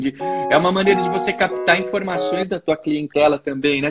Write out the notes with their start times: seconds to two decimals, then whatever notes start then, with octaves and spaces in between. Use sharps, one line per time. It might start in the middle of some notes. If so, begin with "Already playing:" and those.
0.20 C#4 F#4 C#5 G#5
0.85 B3 F#4 A#4 F5 G#5
1.50 F#4 B4 D#5
2.14 D#4 G#4 C#5 F#5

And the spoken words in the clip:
De... É uma maneira de você captar informações da tua clientela também, né?